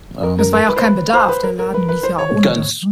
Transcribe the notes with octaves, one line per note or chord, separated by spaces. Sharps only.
A#4
A#4
A#4
B4
C5
B4
C5
B4
A#4
A#4
B4
B4
C5
C#5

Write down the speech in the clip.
es war ja auch kein Bedarf, der Laden lief ja auch ohne Ganz ne?